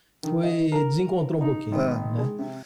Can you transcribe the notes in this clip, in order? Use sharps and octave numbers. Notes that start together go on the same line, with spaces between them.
D#3
D#5
A#4
D#4
G#1
G#3
C3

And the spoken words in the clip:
Foi, desencontrou um pouquinho, é. né?